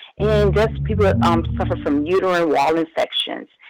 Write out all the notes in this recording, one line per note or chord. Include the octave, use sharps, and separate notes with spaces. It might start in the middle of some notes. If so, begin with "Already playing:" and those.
D2
C#2
F#2
A#2
D1
D4